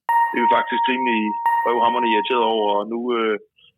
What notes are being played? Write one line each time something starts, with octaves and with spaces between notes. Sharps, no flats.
A#5
A#5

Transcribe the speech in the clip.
det er vi faktisk rimelig røvhammerne irriteret over, og nu, øh,